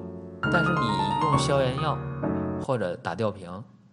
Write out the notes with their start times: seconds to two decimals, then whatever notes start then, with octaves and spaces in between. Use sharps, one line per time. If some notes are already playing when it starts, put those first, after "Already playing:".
Already playing: F#2 F3 A3
0.43 C#2 C#3 A3 D#4 F6
0.54 F6
0.66 D#6
0.77 C6
0.89 A#5
0.99 A5
1.11 A#5
1.21 C6
1.33 D#2 C#3 F3 A#3 C#6
1.78 D#6
2.22 F#2 C#3 A3 D#4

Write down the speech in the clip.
但是你用消炎药。或者打吊瓶，